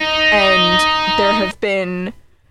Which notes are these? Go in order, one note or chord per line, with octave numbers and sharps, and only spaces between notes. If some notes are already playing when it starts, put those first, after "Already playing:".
Already playing: D#4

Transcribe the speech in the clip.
and there have been